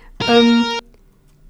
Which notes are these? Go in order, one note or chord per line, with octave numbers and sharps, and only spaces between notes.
A#4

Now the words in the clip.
Ähm,